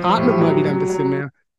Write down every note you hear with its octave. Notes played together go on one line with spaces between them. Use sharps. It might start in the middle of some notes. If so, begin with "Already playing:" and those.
Already playing: F3
A2 G4
F#3
F#3
F#3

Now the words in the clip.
Atmet mal wieder ein bisschen mehr.